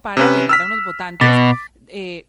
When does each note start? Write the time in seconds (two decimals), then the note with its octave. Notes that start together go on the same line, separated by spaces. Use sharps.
0.17 C3 C#4 B4
0.49 E6 F6 B6
1.21 B2 D6 A6 B6